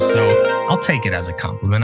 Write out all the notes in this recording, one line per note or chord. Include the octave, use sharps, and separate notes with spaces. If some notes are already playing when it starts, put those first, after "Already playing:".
Already playing: A#2 G#3 C4 C5
A#4
C5
A#4
C5